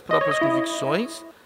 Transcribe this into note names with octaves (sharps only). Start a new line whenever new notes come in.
D#5
C#5
D#5
E4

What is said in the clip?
próprias convicções,